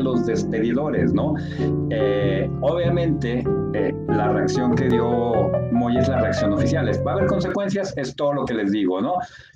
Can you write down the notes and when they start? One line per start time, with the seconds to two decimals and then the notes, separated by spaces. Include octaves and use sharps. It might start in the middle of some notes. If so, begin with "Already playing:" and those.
Already playing: G#1 G#2 E3 G3
0.13 F4
0.34 G#1 G#2 E3 G3
0.96 G1 F2 D3 F3
1.59 G1 F2 D3 F3 F#4
2.00 G4
2.21 C#2 C#3 F3
2.83 C#2 C#3 F3
3.45 G#1 G2 E3 G4
3.78 A4
4.08 G#1 G2 E3 G#4
4.24 F#4
4.40 F#4
4.55 G#4
4.71 E2 B2 F#3 A4
4.92 A4
5.12 B4
5.34 E2 B2 F#3 C#5
5.54 D5
5.75 F5
5.96 F#1 F#2 C#3 E5
6.16 E5
6.37 D#5
6.58 F#1 F#2 C#3 C#5
6.89 C5
7.21 D2 D3 F3 C5